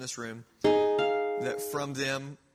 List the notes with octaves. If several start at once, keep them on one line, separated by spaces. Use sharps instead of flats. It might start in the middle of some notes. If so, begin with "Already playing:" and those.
D#4 G#4
F5